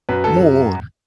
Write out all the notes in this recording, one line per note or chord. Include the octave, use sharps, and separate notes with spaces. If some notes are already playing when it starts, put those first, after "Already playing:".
F#2 B4
A4